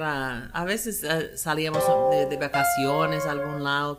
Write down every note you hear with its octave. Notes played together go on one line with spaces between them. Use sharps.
G3 C5
F5
C#5 C6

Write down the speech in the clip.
a, a veces eh, salíamos de, vacaciones a algún lado